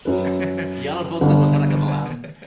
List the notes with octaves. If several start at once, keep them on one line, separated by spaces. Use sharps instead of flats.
F#2 B4
G1